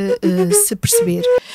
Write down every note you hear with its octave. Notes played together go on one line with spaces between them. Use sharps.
B4
E4
F#4
G#4
A#4
B4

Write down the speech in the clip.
uh, se perceber.